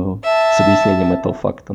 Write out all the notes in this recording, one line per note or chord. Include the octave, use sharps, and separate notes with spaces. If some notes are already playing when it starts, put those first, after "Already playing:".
E5 A5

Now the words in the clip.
с объяснением этого факта.